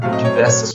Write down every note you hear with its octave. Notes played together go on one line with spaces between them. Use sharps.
A2 F#3 A3 C4 F5
D#5
C#5
C5
C#5